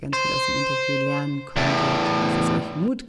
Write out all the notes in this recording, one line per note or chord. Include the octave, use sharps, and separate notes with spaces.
C5
E2 A2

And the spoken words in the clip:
ganz viel aus dem Interview lernen konntet, dass es euch Mut